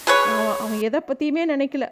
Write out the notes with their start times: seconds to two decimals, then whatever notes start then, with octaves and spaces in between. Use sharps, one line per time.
0.07 G#4 B4 C#5